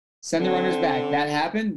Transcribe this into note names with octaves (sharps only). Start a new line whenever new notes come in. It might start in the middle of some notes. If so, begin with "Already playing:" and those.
D3 C4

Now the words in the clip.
send the runners back. That happened.